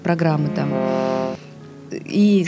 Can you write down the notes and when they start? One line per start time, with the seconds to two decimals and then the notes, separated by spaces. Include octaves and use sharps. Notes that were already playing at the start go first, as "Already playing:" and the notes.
0.24 F3 G#3
0.71 C3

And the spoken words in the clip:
программы там. И